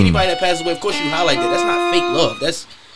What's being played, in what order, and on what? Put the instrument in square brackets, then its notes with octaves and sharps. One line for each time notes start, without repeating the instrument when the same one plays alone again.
[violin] F#5
D4 E6
[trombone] F4 [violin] D#6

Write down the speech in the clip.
anybody that passes away, of course you highlight that. That's not fake love. That's